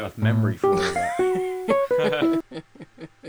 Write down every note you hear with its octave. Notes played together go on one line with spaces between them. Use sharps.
A2
G4
F5
F#4
C#5
B4
E4